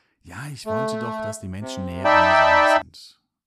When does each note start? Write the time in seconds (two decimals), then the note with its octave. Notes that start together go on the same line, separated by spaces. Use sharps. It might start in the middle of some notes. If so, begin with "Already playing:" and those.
0.66 A3
1.60 C3
2.05 D#4 D5 E5 G5 A5 B5